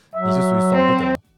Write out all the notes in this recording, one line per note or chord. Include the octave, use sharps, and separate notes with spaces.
F#3 E5
C4 C5